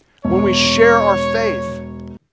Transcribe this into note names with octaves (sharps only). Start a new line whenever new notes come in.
E1 C#5